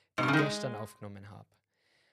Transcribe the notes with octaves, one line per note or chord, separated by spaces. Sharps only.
G#2
G2
C#3
D#3
G#3